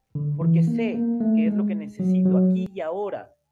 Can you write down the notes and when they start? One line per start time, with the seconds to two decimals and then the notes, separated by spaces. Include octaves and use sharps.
0.15 D3
0.41 E3
0.68 A#3
0.94 A#3
1.20 A3
1.46 G#3
2.00 F#3
2.25 F#3